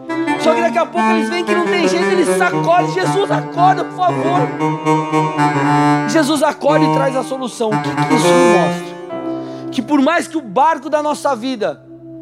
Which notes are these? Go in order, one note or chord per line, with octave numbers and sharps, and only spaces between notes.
E4
D4
A#3
A3
G#3
G3
F#3
G3
F#3
D#3
D#3
D3
D3
D3
C#3
C3
C#3
D3
D#3
D#3
D#3
D3
C#3
D3
D#3
D3
C#3
D3
D#3
F3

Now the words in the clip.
Só que daqui a pouco eles veem que não tem jeito, eles sacodem. Jesus, acorda, por favor. Jesus acorda e traz a solução. O que, que isso me mostra? Que por mais que o barco da nossa vida